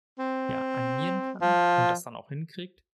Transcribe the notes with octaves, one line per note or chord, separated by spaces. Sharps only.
C4
F3